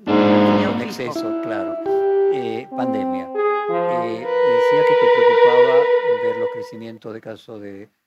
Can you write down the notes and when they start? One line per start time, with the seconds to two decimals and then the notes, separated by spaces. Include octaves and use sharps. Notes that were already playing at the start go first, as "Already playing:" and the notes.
0.08 G#2 A#3 D4
1.16 E4
1.86 G4
2.72 C4
3.35 G#4
3.69 F3
4.22 A#4 B4